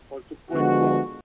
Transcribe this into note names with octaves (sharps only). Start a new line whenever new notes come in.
D3 F3 G#3 B3 F#4